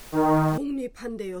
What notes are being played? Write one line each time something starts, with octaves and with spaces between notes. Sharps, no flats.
D#3